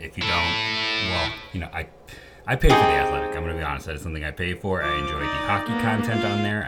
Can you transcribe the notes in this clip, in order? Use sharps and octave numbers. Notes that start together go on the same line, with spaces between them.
E4 A4
C4 D#4 G4 G#4
F3 D6
D#4 D5
A#3 B3
F4 F5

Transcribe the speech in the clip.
If you don't, well, you know, I I pay for the Athletic. I'm going to be honest. That is something I pay for. I enjoy the hockey content on there.